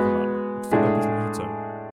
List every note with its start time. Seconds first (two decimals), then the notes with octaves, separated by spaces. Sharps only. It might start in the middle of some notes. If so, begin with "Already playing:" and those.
Already playing: G#3 B3 F#4
0.71 A2 G#3 D4 G#4